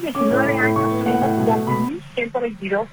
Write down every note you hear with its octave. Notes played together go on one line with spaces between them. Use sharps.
C#4 D6
A2
A2
A2
A2 C#6
B3
A2 F#5
A2
B2
A3
B2 B5